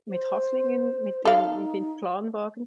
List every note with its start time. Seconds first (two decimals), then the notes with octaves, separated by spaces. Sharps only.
0.10 C5
1.25 D#4 A4 F5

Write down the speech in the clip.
mit Haflingen, mit den mit Planwagen